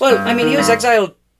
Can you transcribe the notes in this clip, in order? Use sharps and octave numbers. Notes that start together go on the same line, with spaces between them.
G2
A#3
D#3
G2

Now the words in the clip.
Well, I mean, he was exiled